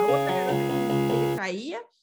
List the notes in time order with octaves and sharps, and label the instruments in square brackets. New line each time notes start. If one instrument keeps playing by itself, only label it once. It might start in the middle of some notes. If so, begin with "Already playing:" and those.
Already playing: [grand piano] G#4
[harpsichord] C#3
F#3
C#2
C#2
C#2
C#2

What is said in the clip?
A outra garota que que ele traía